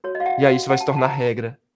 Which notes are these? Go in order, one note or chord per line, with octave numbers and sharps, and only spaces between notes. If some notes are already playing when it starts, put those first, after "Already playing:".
F#4 C#5
D#5
F#4 F5
F#5
F#4
F#4
C#4 F#5
A5
C#4
A5
F4 A#5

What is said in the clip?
E aí isso vai se tornar regra